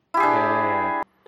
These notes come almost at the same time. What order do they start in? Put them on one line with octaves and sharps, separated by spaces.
E4 G4 G#4 D4